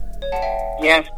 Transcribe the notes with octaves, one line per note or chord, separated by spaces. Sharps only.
C#5
F#5 A5
E5 G5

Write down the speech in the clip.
Yes,